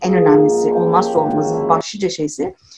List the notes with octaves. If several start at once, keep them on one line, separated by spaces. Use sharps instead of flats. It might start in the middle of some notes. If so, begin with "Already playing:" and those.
Already playing: F3 G#4
A#3
G#2
C#4
F3 G4
A#3
G4
G#2
F#4
C#4
F3 E4